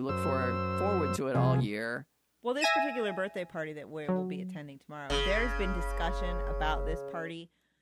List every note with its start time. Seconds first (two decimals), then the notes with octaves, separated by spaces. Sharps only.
0.09 F#2 C5 E6
1.35 C2 C3 F3 G#4
2.61 E5 G#5 A#6 D#7 E7
4.09 F#3
5.10 F#1 C#3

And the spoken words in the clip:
look for forward to it all year. Well, this particular birthday party that we will be attending tomorrow, there's been discussion about this party